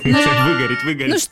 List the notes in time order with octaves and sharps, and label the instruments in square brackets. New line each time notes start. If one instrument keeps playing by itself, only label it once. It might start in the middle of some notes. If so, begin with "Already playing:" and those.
Already playing: [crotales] F7
[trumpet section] D4 [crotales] A#6
[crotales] F6
C#7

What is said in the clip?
Ну, выгореть, выгореть.